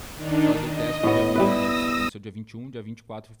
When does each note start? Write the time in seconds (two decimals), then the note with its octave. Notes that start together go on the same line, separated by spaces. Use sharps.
0.15 D#3 D4 D#4
0.62 D#5
1.03 A2 B3
1.35 G3 E4 B4 D#6 E6 A#6